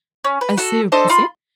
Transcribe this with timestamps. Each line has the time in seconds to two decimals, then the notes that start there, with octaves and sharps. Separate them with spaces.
0.24 C#4
0.41 B4
0.58 F#4 A4
0.92 D4 A4 C5 D#5
1.09 F4 B5 C6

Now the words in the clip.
assez euh, poussés